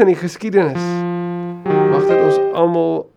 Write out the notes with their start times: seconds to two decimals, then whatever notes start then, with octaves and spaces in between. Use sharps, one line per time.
0.75 F3
1.66 D#3 F#3 G4
2.09 C5 D#5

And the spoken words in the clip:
in die geskiedenis. Mag dit ons almal